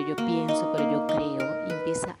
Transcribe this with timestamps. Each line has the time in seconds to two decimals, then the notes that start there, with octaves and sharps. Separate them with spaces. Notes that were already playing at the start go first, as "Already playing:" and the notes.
Already playing: F#4
0.18 A#3
0.48 D#4
0.78 A#3
1.09 D#4
1.40 A#4
1.70 B4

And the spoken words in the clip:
yo pienso, pero yo creo, y empieza